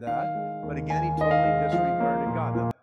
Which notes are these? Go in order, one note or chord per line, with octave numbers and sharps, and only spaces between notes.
D#3 F5
G#3
D#2
D#2 G#5
D#3 D#5
F5
G#3
F3 F5
A#3
A#2
A#2